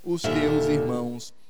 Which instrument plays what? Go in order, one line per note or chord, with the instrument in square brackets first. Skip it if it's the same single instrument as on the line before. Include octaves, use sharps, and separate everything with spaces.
[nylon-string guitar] D#2 A#2 D3 A#4 E5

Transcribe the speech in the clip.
os teus irmãos.